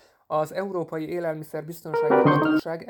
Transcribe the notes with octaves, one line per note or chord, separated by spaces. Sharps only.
A#4
C4 F#4 G4 A#4 B4 D5
D3 D#5 C6 C#6 G6
D#4 F6